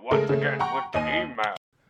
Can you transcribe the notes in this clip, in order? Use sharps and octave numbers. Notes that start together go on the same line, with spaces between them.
C#3 G#3 A3 A4 A#4
C#3 A3
F#5 G5 A#5 C#6
D#2 D#5 G#5 D#7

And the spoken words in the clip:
once again with the email.